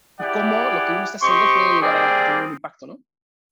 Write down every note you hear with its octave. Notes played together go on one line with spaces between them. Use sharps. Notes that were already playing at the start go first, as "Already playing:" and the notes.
E4 G4 G#4 D5 F#5
C4 G4 D#5 C6 C#6
G3 A#3 C4 G#4 D5 G5